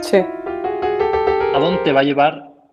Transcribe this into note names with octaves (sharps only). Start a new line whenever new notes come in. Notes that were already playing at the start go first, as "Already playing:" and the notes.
Already playing: D#4 F4
E4 F#4
F4 G4
F#4 G#4
F#4 G#4
G4 A4
G4 A4
G4 A4
G#4 A#4
A#4 C5
A#4 C5